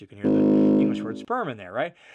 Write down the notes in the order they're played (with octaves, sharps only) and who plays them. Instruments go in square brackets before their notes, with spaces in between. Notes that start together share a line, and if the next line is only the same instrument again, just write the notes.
[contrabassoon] G#1